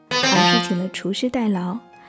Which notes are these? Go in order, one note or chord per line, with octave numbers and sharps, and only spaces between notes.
B3
C4
F3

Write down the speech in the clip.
而是请了厨师代劳。